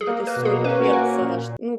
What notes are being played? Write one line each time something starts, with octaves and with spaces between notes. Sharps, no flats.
G#4
A#3 A#4
A#3 B4
B2
G#4
A#3
C#4 B4
F#4
A#3 A#4
A#3
A#2
A#2